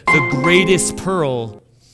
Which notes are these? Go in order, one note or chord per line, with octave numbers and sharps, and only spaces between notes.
F3 C6
C4
C6
G#3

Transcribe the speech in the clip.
the greatest pearl